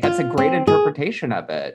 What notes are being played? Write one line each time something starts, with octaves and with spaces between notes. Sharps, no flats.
F4
C4
G#4